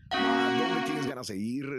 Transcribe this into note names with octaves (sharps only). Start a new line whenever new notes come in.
A#3 C#4 F#4 F5 F#5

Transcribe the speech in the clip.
¿A dónde tienes ganas de ir?